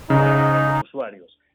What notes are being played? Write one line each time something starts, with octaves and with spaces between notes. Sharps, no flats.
C#3 D#4